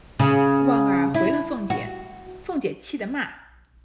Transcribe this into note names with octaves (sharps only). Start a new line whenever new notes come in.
C#3
E4
F#4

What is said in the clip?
旺儿回了凤姐，凤姐气得骂